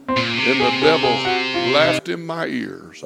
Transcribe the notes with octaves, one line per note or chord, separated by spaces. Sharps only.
C4
A#2
C3
G#4
G#4
G#4
F#4
F4
D#4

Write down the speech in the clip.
and the devil laughed in my ears.